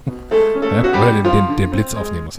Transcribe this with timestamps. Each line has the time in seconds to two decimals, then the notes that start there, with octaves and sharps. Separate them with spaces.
0.08 B2
0.31 G#3 A3 A4
0.55 C#4
0.62 A3 A4
0.78 B2
0.84 F#4
0.93 G3 G4
1.01 B2
1.25 F3 F4
1.48 D3
1.72 C4
1.96 G#3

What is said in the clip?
Ja? Oder den, den, den Blitz aufnehmen muss.